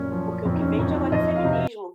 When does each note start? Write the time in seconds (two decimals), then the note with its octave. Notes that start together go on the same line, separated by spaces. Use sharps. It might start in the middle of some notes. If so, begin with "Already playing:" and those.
Already playing: F#2 A#2 C#4
0.12 F3
0.45 F2 C4
0.55 D#4
0.61 C#4
0.79 F2 D#4
0.95 F4
1.12 F2 D#5
1.36 F5
1.44 C3 D#5